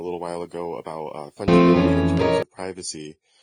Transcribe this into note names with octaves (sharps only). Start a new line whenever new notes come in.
F3 A3 C4 F4
F2 E3 C#4
G4 G#4 A#4 B4 C#5 D#5